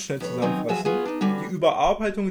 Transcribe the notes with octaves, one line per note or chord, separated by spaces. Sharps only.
F2 B4 C#5
D#3 F#3 C4 D#4 G#5
F3 F#3 F#4 G#4 E5 G#5
B3 F4 F#4 G#4
D4 D#4
D3 G3 C#4 F#4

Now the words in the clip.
schnell zusammenfassen. Die Überarbeitung